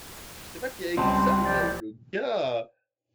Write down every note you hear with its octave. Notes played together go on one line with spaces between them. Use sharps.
C#2 G3 C4 A5
F3 G4 D5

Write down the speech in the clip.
sais pas qui a écrit ça, mais le gars,